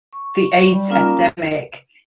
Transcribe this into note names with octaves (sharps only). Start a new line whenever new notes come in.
C#6
G3
A#3 C#4 D#4 F4 A#4 G#5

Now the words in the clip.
the AIDS epidemic,